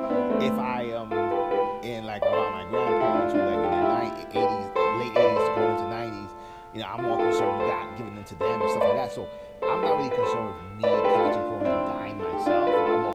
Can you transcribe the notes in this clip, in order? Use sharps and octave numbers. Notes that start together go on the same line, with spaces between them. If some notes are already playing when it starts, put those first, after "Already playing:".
Already playing: C4 E4
B3 D4
A3 C4
F4 A4
G4 B4
G4 B4
D5
A4 C5
A4 C5
F4 A4
E4 G4
D4 F4
D4 F4
A4
G4
F4
E4 G4
G4 B4
A4 C5
B4 D5
A4 C5
F4 A4
F4
G4
F4 A4
A4
G4 B4
A4 C5
A4 C5
A4 C5
C5
B4 D5
A4 C5
A4
G4 B4
B4
A4 C5
B4 D5
A4 C5
G4 B4
F4 A4
D4 F4
D4
C4 E4
A4
G4
D4 F4
B4
F4 A4
F4 A4